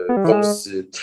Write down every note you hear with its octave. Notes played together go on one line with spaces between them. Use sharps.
B3
G3
E3
G#3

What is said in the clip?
公司，